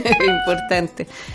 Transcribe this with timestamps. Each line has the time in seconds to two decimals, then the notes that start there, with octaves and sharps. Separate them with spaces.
0.12 G#5
0.20 C5
0.28 F#5